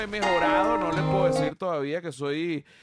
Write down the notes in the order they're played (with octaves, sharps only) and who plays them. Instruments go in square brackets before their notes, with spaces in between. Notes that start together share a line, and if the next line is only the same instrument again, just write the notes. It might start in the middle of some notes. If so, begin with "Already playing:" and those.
[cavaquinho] F4 G#4 A#5
[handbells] D#4 D5 E6
[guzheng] D#3 C4
[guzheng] C#4 [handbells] F5